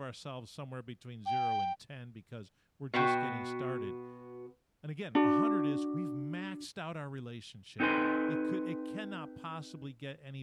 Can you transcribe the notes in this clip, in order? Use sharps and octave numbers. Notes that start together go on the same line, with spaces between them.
G5
B2 B3 F#4 G5
D4 F#4
C4 D#4 A4 B4 G#5 C6